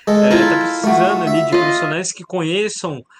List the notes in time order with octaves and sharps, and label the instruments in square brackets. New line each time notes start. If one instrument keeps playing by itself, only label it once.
[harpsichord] G#3 A4
[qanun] E4 F4 [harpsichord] A4 A#5
[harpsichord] A3 F#4
E5
[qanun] F4 D#5